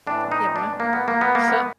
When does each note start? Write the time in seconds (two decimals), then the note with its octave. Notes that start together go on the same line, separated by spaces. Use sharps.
0.07 A2 E3 D4
0.32 D#4
0.56 D4
0.80 A#3
0.93 B3
1.08 A#3
1.21 B3
1.35 A#3
1.48 B3